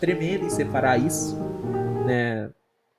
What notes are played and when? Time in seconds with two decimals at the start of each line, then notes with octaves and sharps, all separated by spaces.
0.07 D#3 A4
0.29 F#3
0.40 G#4
0.51 G#2
0.74 A3
0.95 D#3
1.18 D#3
1.40 F#3 G4
1.63 A#2 F#4
1.73 G4
1.85 A#2
1.95 G#4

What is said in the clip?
tremenda em separar isso. Né?